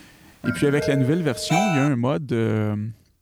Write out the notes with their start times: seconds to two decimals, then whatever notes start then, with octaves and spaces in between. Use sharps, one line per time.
0.44 F3 F6 G6
0.78 A4 A#4 D#5
1.50 E4 F#5 G5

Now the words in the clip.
Et puis avec la nouvelle version, il y a un mode